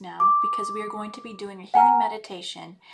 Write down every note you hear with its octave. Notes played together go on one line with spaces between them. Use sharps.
D6
F#5 G#5 A#5 F6